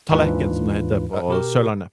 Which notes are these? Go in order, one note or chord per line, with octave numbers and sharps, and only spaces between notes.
D#2 G#2 E3 D4 F4 B4
B2 G4 A#4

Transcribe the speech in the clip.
Tallerken, som det heter på Sørlandet.